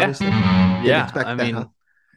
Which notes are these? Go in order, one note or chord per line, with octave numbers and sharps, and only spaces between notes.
G3
A2
F#2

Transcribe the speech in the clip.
Obviously. Didn't yeah, expect I that, mean, huh?